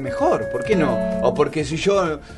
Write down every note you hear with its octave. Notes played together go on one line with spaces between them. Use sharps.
C#5
F#3 A3